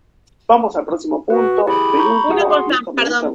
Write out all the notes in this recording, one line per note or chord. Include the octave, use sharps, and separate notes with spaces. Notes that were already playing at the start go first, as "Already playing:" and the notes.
F#4 B4
E4 G4 G#4 B5
A#5 C#6 G6
F#4 G#4 F#5
C6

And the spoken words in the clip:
vamos al próximo punto, penúltimo. Una cosa, perdón.